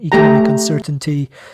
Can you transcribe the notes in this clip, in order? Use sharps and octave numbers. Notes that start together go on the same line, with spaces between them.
A3 G4 A#5